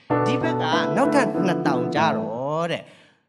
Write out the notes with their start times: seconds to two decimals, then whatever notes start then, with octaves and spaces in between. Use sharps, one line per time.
0.10 B2 B3 D4 A4
0.41 B2 B3 D4 A4
0.71 D3 A3 E4 B4 E5
1.03 D3 A3 E4 B4 E5
1.34 D3 F3 B3 E4
1.65 D3 F3 B3 E4
1.96 A2 E3 A3